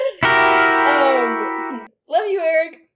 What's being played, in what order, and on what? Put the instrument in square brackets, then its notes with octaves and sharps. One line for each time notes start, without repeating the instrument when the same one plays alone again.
[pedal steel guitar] E4 F#4 G4 A#4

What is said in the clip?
Um, love you, Eric.